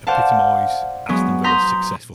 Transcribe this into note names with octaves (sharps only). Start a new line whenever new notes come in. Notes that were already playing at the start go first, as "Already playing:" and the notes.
C5 D5 F5 F#5 A5
F#3 G#3 B3
A#5 C6 D#6 G6 A#6 B6